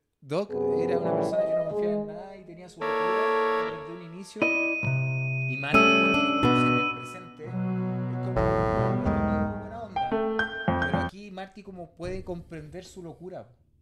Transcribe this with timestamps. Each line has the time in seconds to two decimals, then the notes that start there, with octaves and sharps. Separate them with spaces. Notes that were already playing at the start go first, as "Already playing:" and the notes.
0.50 F#2 C3 B3 G#4
1.00 A2 C#3 E3 F3 G3
1.32 D#5
1.71 G#3
2.81 A#3 E4 A4 C#5 D5
4.42 E4 D5 D#5 D#7
4.83 B1 C3
5.74 G3 A3 C#4 E6 D#7
6.14 D4
6.43 B2 B3 D4
7.43 B2 F#3
8.36 G#1 E2 A2
8.73 B2 G3 B3
9.05 B1 E2 G#2 D#3 G#3
9.96 G5
10.12 A3
10.39 G6
10.68 F2
10.82 G6
10.94 F2